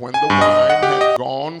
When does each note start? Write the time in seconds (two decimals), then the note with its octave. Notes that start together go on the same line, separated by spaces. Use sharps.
0.14 G#5
0.30 G2
0.41 D#5
0.70 F#5
0.83 G4
1.01 D#5